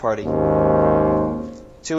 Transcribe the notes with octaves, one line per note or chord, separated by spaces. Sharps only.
G#1 D#2 C#4 C5